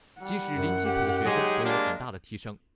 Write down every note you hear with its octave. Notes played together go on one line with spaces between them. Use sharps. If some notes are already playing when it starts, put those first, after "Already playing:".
G3 F#5
F#2
G4
F#3 G#3 D#4 G4 G#4
G#3 A#3 D4